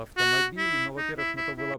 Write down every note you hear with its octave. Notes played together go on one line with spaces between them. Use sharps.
F#4
E4
D#4
E4
E4
E4